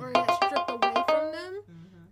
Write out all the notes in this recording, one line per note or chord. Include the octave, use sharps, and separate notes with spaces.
F4
F4
G4
F4
F4
G4
F4
D#4